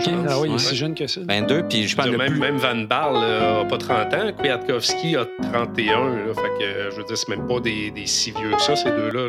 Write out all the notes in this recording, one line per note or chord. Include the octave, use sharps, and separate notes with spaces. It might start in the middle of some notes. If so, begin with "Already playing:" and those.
Already playing: B1 B2 D4 F4 F5
G#2 G#3 B3 D4 D5
A4 A5
A4 A5
G#4 G#5
F#4 F#5
G#1 G#2 F3 F4 F5
F#4 F#5
F#4 F#5
F#4 F#5
G#1 G#2 F#3
A4 A5
B4 B5
D2 C#3 F#3 B3
A4 A5
G#4 G#5
D5
F4 F5
D4 D5